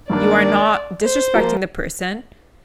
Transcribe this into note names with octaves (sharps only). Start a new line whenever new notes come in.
G2 D#3 A#3 D4 D5
C5
F3 A#3 F4 A#4